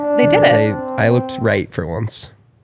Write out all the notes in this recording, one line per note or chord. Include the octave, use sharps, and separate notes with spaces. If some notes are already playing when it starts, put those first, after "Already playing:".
Already playing: D4
C4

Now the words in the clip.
They did it. They, I looked right for once.